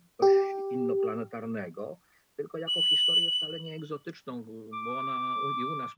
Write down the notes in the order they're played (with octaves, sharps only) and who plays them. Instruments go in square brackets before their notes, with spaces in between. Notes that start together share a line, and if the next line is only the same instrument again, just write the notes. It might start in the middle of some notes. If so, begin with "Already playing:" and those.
[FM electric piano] G4
[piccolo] F#7
[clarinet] D6